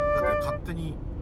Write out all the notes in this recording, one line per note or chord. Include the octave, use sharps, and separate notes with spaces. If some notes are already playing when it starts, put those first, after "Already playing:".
Already playing: D5
D4 F#4 C5